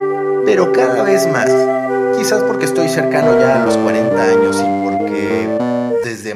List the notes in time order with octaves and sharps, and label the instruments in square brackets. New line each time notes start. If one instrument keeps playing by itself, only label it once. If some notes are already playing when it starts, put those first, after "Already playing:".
Already playing: [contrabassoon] D3 [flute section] G4
[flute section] B4
[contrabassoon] C3
[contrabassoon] C#3 [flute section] G4
[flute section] E5
[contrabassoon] B2
[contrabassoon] C3 [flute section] G4
[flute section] B4
G4
E5
[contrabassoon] B2 [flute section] A#4
[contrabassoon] B2
A#2
[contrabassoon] A2 [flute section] D5
[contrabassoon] G2 [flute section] A#4
[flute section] F5
[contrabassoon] G#2 [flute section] A#4
[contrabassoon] A2
[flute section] D5
[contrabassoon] B2
[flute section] A#4